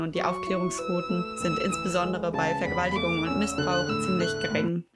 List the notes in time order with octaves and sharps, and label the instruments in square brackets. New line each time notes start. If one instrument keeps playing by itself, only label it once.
[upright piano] F#3 [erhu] C#6
[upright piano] E4
[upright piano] B4 [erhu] E6
[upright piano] A3
[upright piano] D2 [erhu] E6
[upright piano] E3 [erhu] E6
[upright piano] G#3
[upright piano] C#3 [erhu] A5
[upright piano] E2 [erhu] B5
[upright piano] A3 [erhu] D6
[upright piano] C#4 [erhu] E6
[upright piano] D3 [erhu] F#6
[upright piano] A2 [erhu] E6
[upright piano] A3 [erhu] F#6
[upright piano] A2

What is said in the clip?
Und die Aufklärungsquoten sind insbesondere bei Vergewaltigung und Missbrauch ziemlich gering.